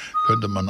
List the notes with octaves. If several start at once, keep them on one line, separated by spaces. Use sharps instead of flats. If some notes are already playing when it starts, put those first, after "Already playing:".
D#6